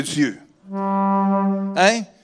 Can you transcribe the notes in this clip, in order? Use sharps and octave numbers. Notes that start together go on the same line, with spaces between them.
G3